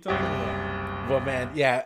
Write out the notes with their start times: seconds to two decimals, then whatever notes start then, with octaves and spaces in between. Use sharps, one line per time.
0.08 F#1 C2 G4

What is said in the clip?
talking about? Well, man, yeah.